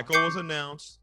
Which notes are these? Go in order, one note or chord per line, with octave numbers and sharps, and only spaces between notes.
C#6 D6 G6 C7 C#7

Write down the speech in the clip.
Echo was announced.